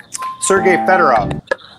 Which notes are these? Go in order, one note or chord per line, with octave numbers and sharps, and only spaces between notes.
C6
A2 G5
F1 D2 D5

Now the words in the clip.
Sergei Fedorov